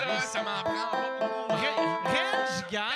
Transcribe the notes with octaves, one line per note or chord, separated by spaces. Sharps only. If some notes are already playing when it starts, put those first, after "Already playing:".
Already playing: C4
A3
A3
E4
C4
A3
A3
E4
C4
C4